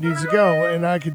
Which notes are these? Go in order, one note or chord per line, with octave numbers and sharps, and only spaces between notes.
A#4
E5
E4
B4
D#5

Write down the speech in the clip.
needs to go. And I can